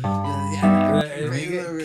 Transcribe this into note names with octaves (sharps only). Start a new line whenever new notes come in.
G2
B5
G3 B3 D#4 E5